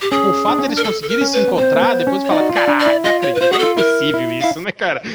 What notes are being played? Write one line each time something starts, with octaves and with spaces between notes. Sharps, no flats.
G4
C#4 G#4
D4
C#4
D4
A#4
A4
A4
A#4
C#4
B4
B3
C4 C5
A#3
B3
C#4
C#5
D#4 D5
F#4
F4
D5
D4
D5
E4
F4 D#5
C#5
B4
F4 C5
F#4 G#4
F4 A4
E4 A#4
E4
E4 F5